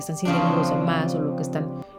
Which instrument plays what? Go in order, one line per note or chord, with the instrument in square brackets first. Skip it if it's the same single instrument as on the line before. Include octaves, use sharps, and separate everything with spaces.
[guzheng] C#3 F3 C4 D4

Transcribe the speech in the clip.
están sintiendo los demás o lo que están